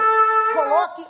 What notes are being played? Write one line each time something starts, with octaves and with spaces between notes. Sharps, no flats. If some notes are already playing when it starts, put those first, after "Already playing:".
Already playing: A4
A#4
A4
G#4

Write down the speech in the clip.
Coloque